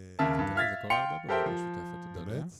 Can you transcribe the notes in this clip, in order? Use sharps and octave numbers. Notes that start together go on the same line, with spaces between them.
D#2 C#3 A#4 E5 A5
G2
E5 F5 F6 G#6 A6 B6
F5 G5 C6 C#7 F7
G4 A4 A#4 C5 E5 G5
F3